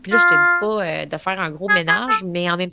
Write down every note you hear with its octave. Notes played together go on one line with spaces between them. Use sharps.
F4
G#4
G#4
A4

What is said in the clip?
Puis là, je te dis pas euh, de faire un gros ménage, mais en même